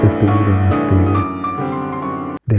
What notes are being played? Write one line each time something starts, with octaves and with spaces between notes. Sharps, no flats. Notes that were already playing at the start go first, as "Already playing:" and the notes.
Already playing: A1 G2 E3 A3 D4
A1 C#6
G2 E3 A3 D4 D#6
D#6
F#2 D6
D6
D3 G3 C4
C6
C6
F#2 C#6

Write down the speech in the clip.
despedir en este de